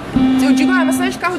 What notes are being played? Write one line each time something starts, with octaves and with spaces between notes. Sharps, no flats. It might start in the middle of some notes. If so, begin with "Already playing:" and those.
C4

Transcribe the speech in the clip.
eu digo, ah, é uma cidade de carro